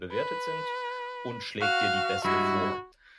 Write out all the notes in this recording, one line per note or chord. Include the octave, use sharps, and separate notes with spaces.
B4
F#4 F5
G2 G#3 E4 F#4